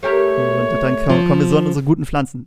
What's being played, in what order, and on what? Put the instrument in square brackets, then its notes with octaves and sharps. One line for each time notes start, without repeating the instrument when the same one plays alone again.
[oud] A3 G4 A#4 [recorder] C#5
[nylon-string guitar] F3